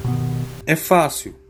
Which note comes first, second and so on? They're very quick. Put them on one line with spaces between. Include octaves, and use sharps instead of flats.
B2 B3 D#3